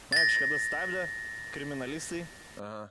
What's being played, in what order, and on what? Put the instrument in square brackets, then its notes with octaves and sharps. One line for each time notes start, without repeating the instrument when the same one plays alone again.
[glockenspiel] A6 A#6